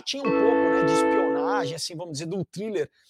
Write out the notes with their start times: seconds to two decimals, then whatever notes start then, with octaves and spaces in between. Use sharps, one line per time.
0.25 C#4 E4 A4 B4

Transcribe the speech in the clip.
tinha um pouco, né? De espionagem, assim, vamos dizer, um thriller